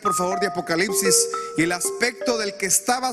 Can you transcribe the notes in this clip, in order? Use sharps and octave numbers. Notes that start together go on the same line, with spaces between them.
D#6
F5
G4
A#4
E6
G4
D5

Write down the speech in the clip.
por favor, de Apocalipsis, y el aspecto del que estaba